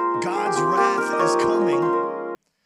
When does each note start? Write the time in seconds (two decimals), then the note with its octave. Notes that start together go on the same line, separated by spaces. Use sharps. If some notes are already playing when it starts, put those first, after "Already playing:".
Already playing: G#3 A#3 F4 A#4 C5
0.14 D#4
0.35 F3 G#4
0.46 G4
0.56 C4 F4 G4
0.77 A#3 G4
0.98 D#4 A#4
1.13 D#5
1.19 F3 C#5
1.40 G#3 C4
1.61 G#3 D#5
1.72 C#5
1.82 C#4 F4 C5
1.93 A#4
2.03 G#3